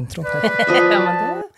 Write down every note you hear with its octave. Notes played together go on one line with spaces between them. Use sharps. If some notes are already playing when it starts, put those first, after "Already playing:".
B4 D5
F3 D#5 E5
A5